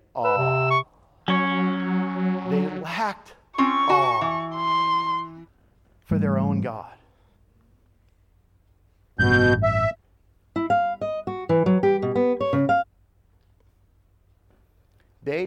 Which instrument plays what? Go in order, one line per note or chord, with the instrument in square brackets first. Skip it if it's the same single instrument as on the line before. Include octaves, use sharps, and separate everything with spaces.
[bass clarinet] B4 [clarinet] E6
[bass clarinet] C3
[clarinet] C#6
[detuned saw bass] F#3 [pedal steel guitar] C#4 C#5
[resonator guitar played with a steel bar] C4 C#4 F4 [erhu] C#6
[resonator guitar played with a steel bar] F#4 G#5
E3
[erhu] C6
[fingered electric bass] G#2 E3 G3 A3
[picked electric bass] A1 G2 [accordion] B2 G6
[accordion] E5
[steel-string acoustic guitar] E4
F5
D#5
F#4
E3
F#3
G4
B2
B3
C#5
C#3
F5